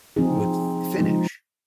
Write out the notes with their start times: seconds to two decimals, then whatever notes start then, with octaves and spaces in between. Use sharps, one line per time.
0.16 F3 C4 D#4 G#4
0.98 F3 G#3 D#4